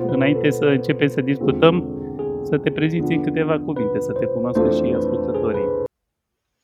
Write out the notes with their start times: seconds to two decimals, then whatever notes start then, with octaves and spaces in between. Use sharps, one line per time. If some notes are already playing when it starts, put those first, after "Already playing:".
Already playing: B2 B3 F4 C5
0.09 B4
0.35 A4
1.40 E2 D3 G#3 C4 F4
2.19 G#4
2.97 D3 F3 B3 D4
3.76 B4
4.16 C5
4.55 F2 E3 A3 D4 F4 C5
4.95 B4
5.35 G#4
5.54 B4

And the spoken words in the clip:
Înainte să începem să discutăm, să te prezinți în câteva cuvinte, să te cunoască și ascultătorii.